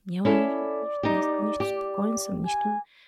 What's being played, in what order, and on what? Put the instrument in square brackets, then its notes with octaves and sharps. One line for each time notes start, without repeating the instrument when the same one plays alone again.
[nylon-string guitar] C#4 E4 A4 [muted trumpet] D5
[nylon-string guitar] D#4 G4
G4
[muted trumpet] G#5